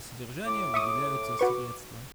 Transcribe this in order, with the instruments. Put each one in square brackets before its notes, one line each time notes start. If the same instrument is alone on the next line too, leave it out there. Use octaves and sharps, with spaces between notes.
[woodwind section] A2 D6
[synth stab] E5 C#6 D#6
F#4 B4 C#6